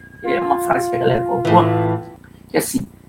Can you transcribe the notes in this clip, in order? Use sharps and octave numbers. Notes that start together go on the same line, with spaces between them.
F4
A2 E3